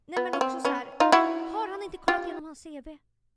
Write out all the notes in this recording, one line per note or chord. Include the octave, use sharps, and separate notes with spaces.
B3
C#4
C4
B3 C#4
D#4 F4
E4 F#4
F4 G4